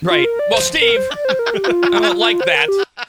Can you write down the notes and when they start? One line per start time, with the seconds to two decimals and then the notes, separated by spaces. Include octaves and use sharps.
0.10 F4
0.24 A#4
0.39 D5
0.54 C5
0.82 A#4
0.97 C5
1.10 D5
1.25 C5
1.39 A#4
1.54 G4
1.68 F4
2.41 C5
2.55 A#4
2.68 G4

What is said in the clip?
Right. Well, Steve, I don't like that.